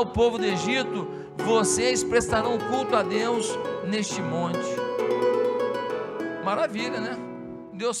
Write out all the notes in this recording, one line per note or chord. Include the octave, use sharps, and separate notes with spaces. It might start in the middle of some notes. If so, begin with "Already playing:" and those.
Already playing: F#2 C#3 F#3
F#4
D2 D3 F#3 G#4
E2 D3 G#3 F#4
G#2 G#3 G#4
A4
G#4
G#4
F#4
F#4
A4
F#2 E3 G#3 G#4
A4
B4
C#5
C#2 B2 F#3
C#5
B4
B1 B2 G#3 A4
B4
B4
A4
B4
C#5
B4
C#2 C#3 E3 G#3 A4
E4
C#2 B2 F#3 E4